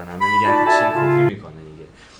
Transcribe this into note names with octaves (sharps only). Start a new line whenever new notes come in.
B5
D#4 F4 F#4 D5 A5
A4 E5 G#5 A5
C#3 F4